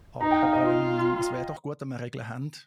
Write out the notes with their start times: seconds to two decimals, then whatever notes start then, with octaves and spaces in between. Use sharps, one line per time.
0.21 D#4 A#5
0.31 G5
0.42 F5
0.53 D#5
0.63 F4